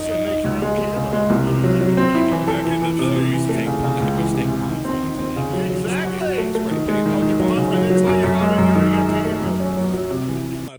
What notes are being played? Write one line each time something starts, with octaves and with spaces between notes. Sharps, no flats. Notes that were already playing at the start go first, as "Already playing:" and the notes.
Already playing: D#4
D#4
D#4
C#2
G#3
G#3
C#3
G#3
C2
C3
F#3
F#3
C4
E4
E3
A4
E3
E3
C3
C3
E3
A3
C#3
C#3
C#2
E3
C3
C3
D#3
C4
D#3
C4
C#3
F#3
F#3
F#3
F#4
F#4
A3
A3
D#3
G#3
D#3
D#3
F#3
C#3
F#3
F#3
F#2
F#2
G#3
F#2
D#3
G#4
D#3
A3
F#2
C#4
F#3
F#3
C3
E3